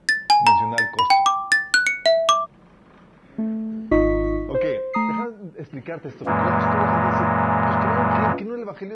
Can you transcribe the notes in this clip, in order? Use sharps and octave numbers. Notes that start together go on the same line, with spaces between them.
A6
G#5
A#5
A6
B5
G5
D6
A6
F#6
C#7
E5
D6
A3
G#1 D#4 F4 D#5 C#6 B6
C5
A3 A#5 D#6 C7
F#2 A#2 E3 G#3 A#3